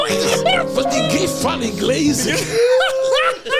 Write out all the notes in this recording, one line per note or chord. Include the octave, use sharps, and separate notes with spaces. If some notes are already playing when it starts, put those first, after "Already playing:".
G3 C#5
A#4
D#3 C5
C#4 C5
C4 C#5
F5
D#5
D#3
C#5
C4 C#5
F2
G#3
D#3
C2
D#3